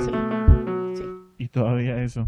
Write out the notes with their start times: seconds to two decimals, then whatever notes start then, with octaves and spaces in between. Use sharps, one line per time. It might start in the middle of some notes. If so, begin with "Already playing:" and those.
Already playing: B2
0.13 A3
0.31 A3
0.50 B2
0.67 F#3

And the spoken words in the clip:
Sí, sí, Y todavía eso.